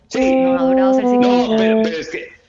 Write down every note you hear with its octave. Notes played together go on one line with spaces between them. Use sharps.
C4
C4
B3
A3